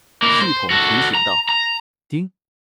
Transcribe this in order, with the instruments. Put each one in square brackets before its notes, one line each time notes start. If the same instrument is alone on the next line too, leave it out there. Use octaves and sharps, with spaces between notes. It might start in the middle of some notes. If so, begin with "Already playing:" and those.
[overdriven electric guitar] A#3 E4
C5
F#4 A4
A#5
A#5